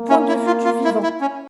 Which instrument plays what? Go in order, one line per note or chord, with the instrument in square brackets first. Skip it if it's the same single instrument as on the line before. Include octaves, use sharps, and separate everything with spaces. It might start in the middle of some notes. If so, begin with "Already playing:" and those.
Already playing: [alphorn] A#3
[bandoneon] C#4
E4
F4
F4
E4
E4
C#4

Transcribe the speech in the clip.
point de vue du vivant